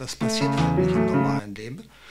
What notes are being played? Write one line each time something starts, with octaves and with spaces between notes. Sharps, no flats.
A3
C#3
E2
F#3
A3
C#3